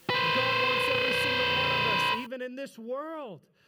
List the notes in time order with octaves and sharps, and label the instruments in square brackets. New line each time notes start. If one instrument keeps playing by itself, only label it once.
[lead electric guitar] B4 C5